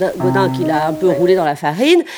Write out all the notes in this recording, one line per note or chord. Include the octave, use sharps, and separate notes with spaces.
C3
D#4
C#5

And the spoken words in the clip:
Godin qu'il a un peu roulé dans la farine.